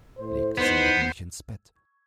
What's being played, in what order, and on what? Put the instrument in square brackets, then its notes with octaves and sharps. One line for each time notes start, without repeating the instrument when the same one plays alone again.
[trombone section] A2 C5
[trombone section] E2 D#4 B4 [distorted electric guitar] B3 [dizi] C5